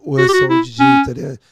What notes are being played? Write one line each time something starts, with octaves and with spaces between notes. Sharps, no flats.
F#4
G4
F#4
E4
C#4